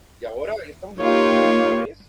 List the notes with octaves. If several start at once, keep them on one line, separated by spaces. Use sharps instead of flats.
A#3 D#4 F4 G4 C#5